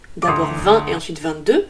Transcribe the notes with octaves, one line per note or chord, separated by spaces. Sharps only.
D6
D2 C6 D#6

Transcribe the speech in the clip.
d'abord 20 et ensuite 22.